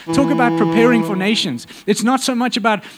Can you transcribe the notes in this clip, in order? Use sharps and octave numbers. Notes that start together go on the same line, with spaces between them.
E3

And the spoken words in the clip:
Talk about preparing for nations. It's not so much about